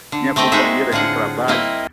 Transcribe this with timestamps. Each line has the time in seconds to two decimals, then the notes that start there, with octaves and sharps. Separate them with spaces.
0.12 D3
0.36 A3 C4 G4 D#5 G5
0.52 G#3 D#4 F#4 G#4 E5
0.92 A2 D3 F4 G#4 F#5
1.48 G3 A#3 C4 E4 D#5